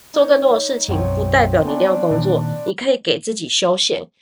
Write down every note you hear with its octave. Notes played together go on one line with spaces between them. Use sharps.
D#4 C#5
B1 F#2 F#3 C4 C#6
E3 B3 D4 D5
A#2 D#3 D4